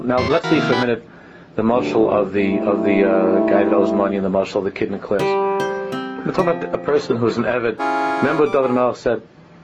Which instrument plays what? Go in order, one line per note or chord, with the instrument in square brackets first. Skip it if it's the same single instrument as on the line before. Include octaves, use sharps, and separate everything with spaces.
[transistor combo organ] E2 A2 G3 C5 C#5 C6
E4 A4 C#5
E3 F#4 A#4 F5 B5
C3 D#3 F3 A#3 E4 F5
D4 G4 B4 F#5 G#5 B5
[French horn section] D2 G2 F#3 A3 D4
G3 A3 D#4 E4
[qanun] G3
C5
C4
F3
[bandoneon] C#4 E4 F4 G#4 C#5
G3 D6
B3 G#4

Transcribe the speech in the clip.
Now let's leave for a minute the mashal of the of the uh, guy that owes money and the mashal of the kid in the class. We're talking about a person who's an avid. Remember what David Melch said?